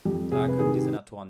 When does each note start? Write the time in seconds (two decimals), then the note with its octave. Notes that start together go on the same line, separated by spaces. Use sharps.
0.05 F2 G4
0.32 C3 G#4
0.48 B4
0.59 D#3 G#4
0.74 G4